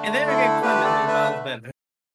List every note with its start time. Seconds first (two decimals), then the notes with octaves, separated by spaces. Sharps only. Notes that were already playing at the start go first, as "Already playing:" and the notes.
Already playing: D3 A3 D4
0.27 E4 A4
0.62 D3 A3 D4 G4 B4
0.84 A4 D5
1.07 B4 E5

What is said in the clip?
and then we get Clemont, who's miles better.